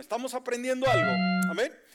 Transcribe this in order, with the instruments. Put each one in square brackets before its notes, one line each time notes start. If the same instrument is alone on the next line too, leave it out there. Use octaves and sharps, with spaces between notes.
[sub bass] B2 [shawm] E5
[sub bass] F#3 [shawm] F5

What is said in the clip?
¿Estamos aprendiendo algo? Amén.